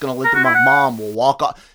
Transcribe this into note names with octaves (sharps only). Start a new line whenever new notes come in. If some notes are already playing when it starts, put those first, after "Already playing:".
A#4
F#4
E4
F#5